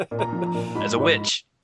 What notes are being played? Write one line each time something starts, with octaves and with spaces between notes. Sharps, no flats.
A#2
A#5
F3
A#5
A#2
G#2 B5
G#2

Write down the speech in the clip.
As a witch.